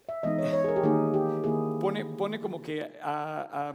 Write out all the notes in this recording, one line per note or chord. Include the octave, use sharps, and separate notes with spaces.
E5
E3 G#3 B3 D#4 D#5
C#5
C#5
G#4
A#4
G4
D#3 A#3 D#4 G#4
G4
D#3 A#3 E4 G#4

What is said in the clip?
pone, como que